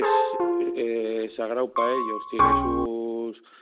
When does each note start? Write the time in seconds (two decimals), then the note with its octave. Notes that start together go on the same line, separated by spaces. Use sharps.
0.02 G#4 A4 C5 A5
0.40 F4
1.76 C6 C#6
2.39 B1 C#4 G#4 G5 C6 C#6